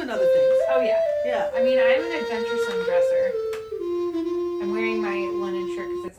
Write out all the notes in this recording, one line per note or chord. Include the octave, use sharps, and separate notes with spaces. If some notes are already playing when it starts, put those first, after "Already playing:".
C5
E5
D5
C5
A#4
C5
A4
G4
F4
E4
F4